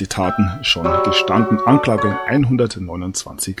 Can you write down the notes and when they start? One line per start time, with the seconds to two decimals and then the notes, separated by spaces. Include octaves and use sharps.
0.23 E5 G5
0.84 F#3 G3 C#6 E6
1.36 F#4
1.67 A4 D5
1.98 C#5
2.11 F#5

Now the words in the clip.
die Taten schon gestanden. Anklage 129